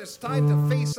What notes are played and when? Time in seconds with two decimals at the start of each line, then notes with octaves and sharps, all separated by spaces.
0.25 D3